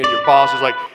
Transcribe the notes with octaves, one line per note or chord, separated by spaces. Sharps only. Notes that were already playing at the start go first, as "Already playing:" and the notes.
D5
B4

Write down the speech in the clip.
and your boss is like,